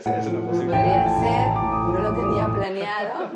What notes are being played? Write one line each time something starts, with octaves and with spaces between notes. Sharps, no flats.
A2 F#5
F3
F3
A1 G5
G#5
A2
A5
A1 A#5
A1 A5
D6
A2
D#6
F3
D#6
A2 D6
D#6
A1
D#6